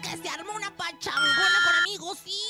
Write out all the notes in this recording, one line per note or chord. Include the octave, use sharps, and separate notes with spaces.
F6
A#6
G#6
A6